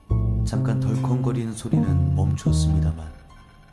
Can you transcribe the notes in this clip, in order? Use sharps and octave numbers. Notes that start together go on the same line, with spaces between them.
A#1 A2
C3
D#3 A#3
F2 C#3
D#2 D#3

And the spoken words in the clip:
잠깐 덜컹거리는 소리는 멈췄습니다만